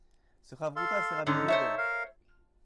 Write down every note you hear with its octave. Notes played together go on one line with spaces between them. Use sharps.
A4 F5 C6
G#2 D3 C#4 D#4 A4
C5 C#5 E5
A#4 F5